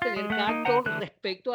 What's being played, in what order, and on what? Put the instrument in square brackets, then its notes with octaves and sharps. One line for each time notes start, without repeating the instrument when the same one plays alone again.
[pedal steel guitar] F4
G#3
A3 F#5
A#3 D#4
D3 B4 C5 F#5 A#5
D3 E3 A3 F#6